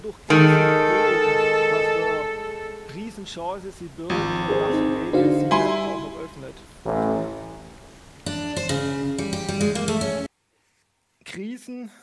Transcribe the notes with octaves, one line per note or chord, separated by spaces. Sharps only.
D#3 G#3 A4
G#1 F3
G#4 C5
C4 D#4
D3 D#4 F#4 C5 F5
G3 E4 G#5 B5 C6
A1
D4
C5
C#3
G3
G4
G3
G#3
A#3
A3
C#4